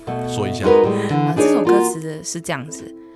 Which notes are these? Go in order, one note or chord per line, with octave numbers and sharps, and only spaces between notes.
B2 A3
G#3 D#4 F#4 A#4 B4
A2 G3 G#3
D3 E3
D4 D#4 G#4 A4 C#5 D5
A#3 F4 F#4